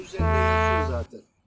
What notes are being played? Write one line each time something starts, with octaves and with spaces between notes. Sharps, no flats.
E2 A3